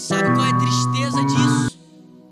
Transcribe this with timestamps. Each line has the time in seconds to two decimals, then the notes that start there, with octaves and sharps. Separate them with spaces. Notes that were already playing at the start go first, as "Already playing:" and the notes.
0.10 E3 G3
0.27 B2
1.14 C#3
1.35 B2 D3